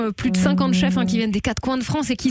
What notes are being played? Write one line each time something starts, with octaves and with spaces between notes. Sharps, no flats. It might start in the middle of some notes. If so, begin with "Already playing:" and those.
F#3
F#3